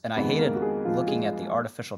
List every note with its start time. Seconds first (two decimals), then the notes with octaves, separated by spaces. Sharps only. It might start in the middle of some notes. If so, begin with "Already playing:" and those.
0.17 F2 D#3 G#3 B3 B4
0.39 A#3 A#4
0.55 F#4
0.62 G#3 G#4
0.85 F3 F4
1.07 G#3 G#4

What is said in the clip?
and I hated looking at the artificial